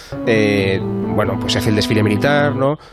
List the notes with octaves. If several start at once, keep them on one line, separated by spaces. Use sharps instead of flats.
C#3 C#4
B3
C#3 C#4
A2 A3
A2 G3
A2 A3
A2 B3
A3
A3
A2
G3
A2